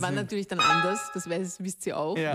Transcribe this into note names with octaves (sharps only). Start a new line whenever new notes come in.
D#6
E6
G#5